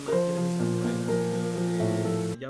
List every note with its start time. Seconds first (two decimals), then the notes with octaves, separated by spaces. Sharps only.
0.08 A#4
0.12 F3 C5
0.37 F3
0.60 A#2
0.84 A#2
1.08 F3 A#4
1.32 F3
1.56 F3
1.80 A2
2.04 F3 A4